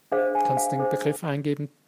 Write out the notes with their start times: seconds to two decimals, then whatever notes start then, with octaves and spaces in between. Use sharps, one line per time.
0.12 D4 G#4 C5 F5
0.35 G#5
0.57 F5
0.79 D4 G#4 C5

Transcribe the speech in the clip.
kannst den Begriff eingeben,